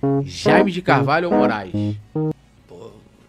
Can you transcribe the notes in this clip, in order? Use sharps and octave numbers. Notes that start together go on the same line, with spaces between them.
C#3
G#3 B3 D#4
C#3
G#3 B3 D#4
G#2
D#3